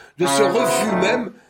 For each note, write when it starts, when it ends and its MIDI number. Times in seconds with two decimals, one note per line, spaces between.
0.22 0.50 49
0.54 0.84 49
0.54 0.84 59
0.54 0.84 64
0.54 0.84 66
0.54 0.84 71
0.54 0.84 72
0.85 1.18 32
0.85 1.18 38
0.85 1.18 46
0.85 1.18 51
0.85 1.18 57